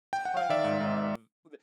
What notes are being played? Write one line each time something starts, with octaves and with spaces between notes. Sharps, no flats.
G5
F#5
F5
D#3 D5 E5
G#2
G#2